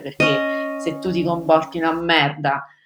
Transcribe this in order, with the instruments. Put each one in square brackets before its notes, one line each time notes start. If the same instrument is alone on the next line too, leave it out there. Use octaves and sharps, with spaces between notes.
[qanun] C#4 D#5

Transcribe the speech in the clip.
perché se tu ti comporti una merda